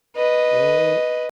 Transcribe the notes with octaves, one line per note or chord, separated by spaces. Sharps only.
B4 D#5